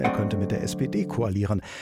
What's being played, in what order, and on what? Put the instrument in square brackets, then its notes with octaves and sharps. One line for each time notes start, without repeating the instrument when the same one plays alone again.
[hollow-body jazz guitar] D3 F#3 A3 C4 D#5 F#5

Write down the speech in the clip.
Er könnte mit der SPD koalieren.